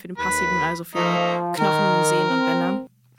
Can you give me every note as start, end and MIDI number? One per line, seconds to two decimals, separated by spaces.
0.18 0.71 39
0.18 0.73 71
0.95 1.54 53
0.95 1.35 57
0.95 1.35 58
0.95 1.35 63
1.57 2.25 51
1.57 2.85 70
2.29 2.81 60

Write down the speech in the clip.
für den passiven, also für Knochen, Sehnen und Bänder.